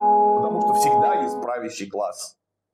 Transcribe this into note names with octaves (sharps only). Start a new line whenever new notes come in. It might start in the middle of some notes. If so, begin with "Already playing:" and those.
Already playing: G#3 B3
A3
G#3
G#3 B3